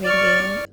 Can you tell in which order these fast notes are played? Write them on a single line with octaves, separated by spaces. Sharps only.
D5 F6 C#6